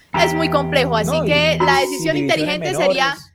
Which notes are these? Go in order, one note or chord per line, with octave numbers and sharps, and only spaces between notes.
E2 G4 G5 A#5
F#4 A#5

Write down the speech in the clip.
es muy complejo. Así que la decisión inteligente sería,